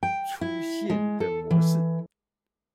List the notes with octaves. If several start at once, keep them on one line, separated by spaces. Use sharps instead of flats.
G5
E4
G#3
A4
E3